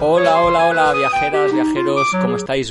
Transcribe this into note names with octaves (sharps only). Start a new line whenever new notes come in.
C#5
C6
G#5
B4
D#6
G5
G4
D#4
F4
D6
F#3
G#4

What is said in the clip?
Hola, hola, hola, viajeras, viajeros, ¿cómo estáis?